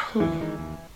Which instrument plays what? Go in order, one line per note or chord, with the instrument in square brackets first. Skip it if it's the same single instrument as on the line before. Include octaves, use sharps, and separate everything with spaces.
[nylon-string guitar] D#2 [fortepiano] E3
[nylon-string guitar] D#3 G#3 D#4
D#2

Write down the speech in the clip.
Oh.